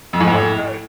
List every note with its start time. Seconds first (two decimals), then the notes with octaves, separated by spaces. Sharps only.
0.13 F2
0.20 G#2
0.28 A2